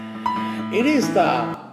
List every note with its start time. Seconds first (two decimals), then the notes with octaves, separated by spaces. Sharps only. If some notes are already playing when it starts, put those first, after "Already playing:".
Already playing: A2
0.15 A2
0.26 B5
0.36 A2
0.59 A2
0.80 A2
1.02 E3
1.24 E3